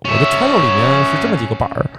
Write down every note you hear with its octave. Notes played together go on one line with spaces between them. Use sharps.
C#4 E5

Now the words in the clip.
我的 Trello 里面是这么几个板儿，